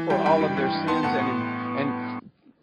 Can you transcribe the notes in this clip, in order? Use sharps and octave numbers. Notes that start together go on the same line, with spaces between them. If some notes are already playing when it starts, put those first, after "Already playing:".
Already playing: E3
G3 G5
G2 G5 B5
G3
E3
G2
B3 A5 C6
A2 F#5 A5
A2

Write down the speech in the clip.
for all of their sins and, and